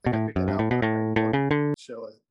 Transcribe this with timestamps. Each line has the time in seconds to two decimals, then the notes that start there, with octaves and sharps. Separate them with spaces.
0.06 B2
0.13 A2
0.36 F#2
0.48 G2
0.59 A2
0.71 B2
0.82 A2
1.16 A2
1.33 C#3
1.51 D3